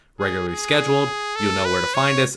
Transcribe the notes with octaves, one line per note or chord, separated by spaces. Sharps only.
G#4
G#4
A4
B4
C#5